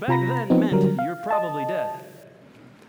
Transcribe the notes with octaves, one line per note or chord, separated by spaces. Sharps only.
C3 F4 A#5 B5 A#6
F3 B3 C4 D#4
D3 F#3 G3 A#4
F5
D#5 A5